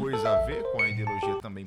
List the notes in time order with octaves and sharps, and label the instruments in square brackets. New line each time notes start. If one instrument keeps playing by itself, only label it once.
[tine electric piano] A4
E5
A#1
A#4
C5
C#7
A2
A5
G4